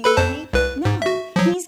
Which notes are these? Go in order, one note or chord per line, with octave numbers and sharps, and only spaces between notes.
A4 B4 B5
F2 C5 A5
C2 B4
G#2
F#4 E5
F3 F#3